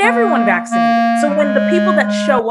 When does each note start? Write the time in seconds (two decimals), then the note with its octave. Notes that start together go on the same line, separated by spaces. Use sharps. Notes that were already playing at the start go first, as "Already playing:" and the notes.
0.03 A#3
0.71 A#3
1.28 G3
1.39 G#3
2.06 G#3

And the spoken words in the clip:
everyone vaccinated. So when the people that show